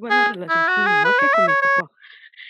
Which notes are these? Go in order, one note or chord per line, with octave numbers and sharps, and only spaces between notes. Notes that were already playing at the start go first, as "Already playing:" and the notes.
G#4
E4
F#4
G#4
B4
C#5
E5
C#5
C#5